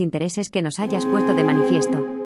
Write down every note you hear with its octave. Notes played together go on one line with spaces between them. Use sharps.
C4 G#4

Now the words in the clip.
intereses que nos hayas puesto de manifiesto.